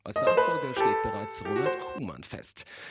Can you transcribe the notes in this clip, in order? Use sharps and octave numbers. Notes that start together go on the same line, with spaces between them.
D#5
C5
B4
G4
A4
G4
F#4
C5